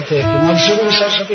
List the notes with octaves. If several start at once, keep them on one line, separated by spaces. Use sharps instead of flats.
E4
G#3